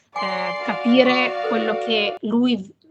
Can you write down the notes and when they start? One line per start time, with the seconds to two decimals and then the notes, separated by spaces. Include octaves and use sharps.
0.16 D5 G#5 C6 D6 C7
0.59 F#4 F5
1.06 C#6 D6
1.43 A4 B4 C5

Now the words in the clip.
eh, capire quello che lui